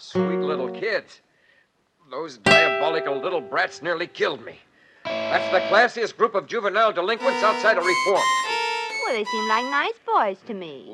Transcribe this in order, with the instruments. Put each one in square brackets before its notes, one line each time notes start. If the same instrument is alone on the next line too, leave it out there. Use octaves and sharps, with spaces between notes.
[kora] F#3 A#3
[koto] G4 E5
[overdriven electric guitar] C#4 E4
[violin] B3 A#4
C6 C#7
C6 A#6
A4 A#4
C#7
B5